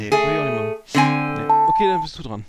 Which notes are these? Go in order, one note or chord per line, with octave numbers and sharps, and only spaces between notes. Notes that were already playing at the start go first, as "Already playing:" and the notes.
A3 G#4
D3 C4 G#5
A5